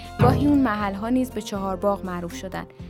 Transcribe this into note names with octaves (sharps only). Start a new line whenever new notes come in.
C#2 F#2 B2 D#3 G#3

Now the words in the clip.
گاهی اون محلها نیز به چهار باغ معروف شدن